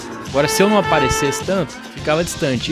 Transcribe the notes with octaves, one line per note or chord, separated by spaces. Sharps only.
A4
A4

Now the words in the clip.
Agora, se eu não aparecesse tanto, ficava distante.